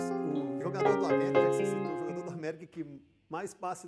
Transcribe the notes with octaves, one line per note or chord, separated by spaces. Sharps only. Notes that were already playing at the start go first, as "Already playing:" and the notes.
Already playing: F3 C4 F4 G#4
G4
C#4
C#3
G#4
C#4 G4 A#4
C#3 G#4 C5
F4 G#4 C5
G3
F4
F3